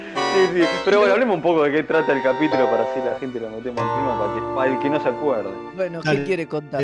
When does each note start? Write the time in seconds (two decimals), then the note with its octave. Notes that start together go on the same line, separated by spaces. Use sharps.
0.16 C#3 A#3 F#4 G4 D5 B5
0.60 C#4 A#4 C5 E5
1.91 G4 A#5
2.52 C5 E5 G5
3.77 A#2 D4